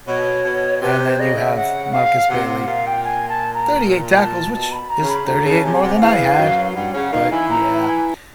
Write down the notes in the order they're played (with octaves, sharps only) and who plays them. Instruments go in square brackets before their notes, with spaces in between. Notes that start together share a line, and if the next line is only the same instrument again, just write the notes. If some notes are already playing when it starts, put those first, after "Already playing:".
[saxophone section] B2 [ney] C#5
[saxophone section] B2
[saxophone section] C3 [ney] B4
[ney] C5
[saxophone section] C#3 [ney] D#5
[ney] E5
F#5
F5
[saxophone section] C3 [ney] F#5
[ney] F#5
[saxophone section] A#2 [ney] F5
[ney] G5
G#5
A5
A#5
A5
[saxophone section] B2 [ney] A5
[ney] B5
A#5
[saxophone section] C#3
[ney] B5
[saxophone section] D2 D3 [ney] A#5
[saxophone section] C#3 [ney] A5
[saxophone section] C3 [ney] G#5
[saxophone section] C3 [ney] F#5
[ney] F#5
[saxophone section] E2 E3 [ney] F5
[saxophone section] F#2 F#3
[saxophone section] G2 G3 [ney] F#5
[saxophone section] C#3 C#4 [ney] F#5
[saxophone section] D#3 D#4 [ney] F5
[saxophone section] E3 E4 [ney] G#5
[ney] A#5
A5
G#5